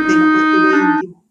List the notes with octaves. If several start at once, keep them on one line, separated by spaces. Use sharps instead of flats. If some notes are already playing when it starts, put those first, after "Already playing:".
Already playing: D#4
D4